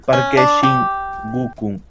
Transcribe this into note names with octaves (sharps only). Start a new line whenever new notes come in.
C#4
D4
G4